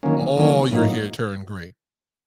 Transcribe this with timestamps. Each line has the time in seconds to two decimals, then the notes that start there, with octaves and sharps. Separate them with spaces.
0.03 D#3 F#3 A#3 C#4
0.37 D#3 F#3 A#3 C#4
0.71 A2 F#3 A#3 D#4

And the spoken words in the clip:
All your hair turn gray.